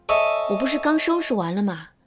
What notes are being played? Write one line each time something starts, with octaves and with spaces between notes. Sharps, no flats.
A4 C#5 D#5 E5 G#5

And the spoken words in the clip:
：“我不是刚收拾完了吗？